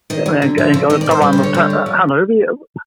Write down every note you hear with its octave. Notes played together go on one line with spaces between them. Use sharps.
D#3 D#5
F#3
D3
F3 E5
C#3
D#3 D#5
D5
C3 C5
G3 B4
C5
D3
C#5
G3
E3
F3